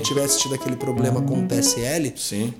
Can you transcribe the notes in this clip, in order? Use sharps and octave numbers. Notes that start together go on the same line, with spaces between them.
C6
G#4
E4
B5
E4
G#4
A#2
C#3
F#3
C#4
B4